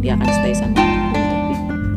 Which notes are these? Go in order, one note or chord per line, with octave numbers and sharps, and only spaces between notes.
D5 A5
D#4 F4 G5 A5
D4